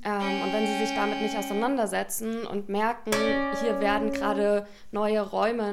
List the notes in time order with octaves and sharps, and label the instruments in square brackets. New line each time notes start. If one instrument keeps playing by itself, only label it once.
[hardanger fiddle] C#4 G5
[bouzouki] C#4 D5